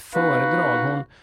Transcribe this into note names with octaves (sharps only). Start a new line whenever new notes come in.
B3 D#4 F#4 B4 F5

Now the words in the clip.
föredrag. Hon